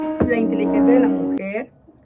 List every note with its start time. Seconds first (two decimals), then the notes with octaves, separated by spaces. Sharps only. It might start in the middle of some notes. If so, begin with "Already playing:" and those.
Already playing: D#4
0.32 F#2
0.66 D#4
0.75 C#4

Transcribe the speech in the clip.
la inteligencia de la mujer,